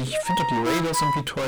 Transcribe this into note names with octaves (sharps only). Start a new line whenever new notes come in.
D#5
A#5
E4
B5